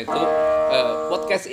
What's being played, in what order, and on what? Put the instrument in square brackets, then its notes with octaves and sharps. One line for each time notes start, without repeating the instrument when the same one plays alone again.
[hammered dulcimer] D#3 A#3 E5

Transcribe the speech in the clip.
itu eh, podcast